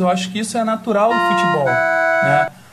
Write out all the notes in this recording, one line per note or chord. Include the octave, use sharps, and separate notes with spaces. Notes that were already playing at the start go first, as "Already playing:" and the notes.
F4 A#5
E4 F#5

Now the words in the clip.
Eu acho que isso é natural do futebol. Né?